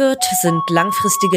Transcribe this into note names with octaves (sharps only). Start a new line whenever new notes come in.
F#5
C#6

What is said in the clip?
wird, sind langfristige